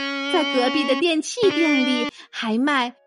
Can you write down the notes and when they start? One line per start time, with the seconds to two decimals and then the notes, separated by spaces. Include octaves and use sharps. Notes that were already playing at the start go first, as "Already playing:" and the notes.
Already playing: C#4
1.43 C#4
1.51 D4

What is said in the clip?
在隔壁的电器店里还卖。